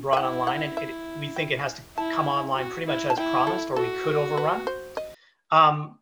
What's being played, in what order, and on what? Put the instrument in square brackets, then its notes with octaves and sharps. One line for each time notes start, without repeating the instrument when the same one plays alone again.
[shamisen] E5
[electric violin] E4 [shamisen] F#5
[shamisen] F#5
E5
G5
[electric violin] E4 [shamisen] A5
[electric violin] F#4
E4
[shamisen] A5
[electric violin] E4 [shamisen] G5
[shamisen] A4
[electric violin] F#4 [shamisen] A4
[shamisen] B4
C5
D#5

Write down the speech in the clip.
brought online, and it, we think it has to come online pretty much as promised, or we could overrun. Um,